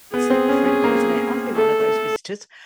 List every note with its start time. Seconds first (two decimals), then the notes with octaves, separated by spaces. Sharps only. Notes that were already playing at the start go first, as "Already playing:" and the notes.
0.13 B3 G#4
0.30 C4
0.49 C#4
0.66 C#4
0.84 A#3
1.56 A3 A4
1.80 A3